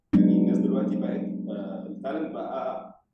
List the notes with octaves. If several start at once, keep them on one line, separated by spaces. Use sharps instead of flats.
F#3 G#3 B3 D4 D#4